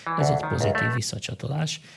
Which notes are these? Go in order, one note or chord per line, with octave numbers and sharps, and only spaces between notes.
E3
D2
D#3
C#2
A3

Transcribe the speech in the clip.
Ez egy pozitív visszacsatolás,